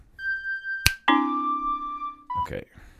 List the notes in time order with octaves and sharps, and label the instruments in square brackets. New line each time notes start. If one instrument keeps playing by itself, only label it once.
[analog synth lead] G6
[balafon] C4 D4 E4 [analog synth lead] D6
[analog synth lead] B5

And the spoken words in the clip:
Okay.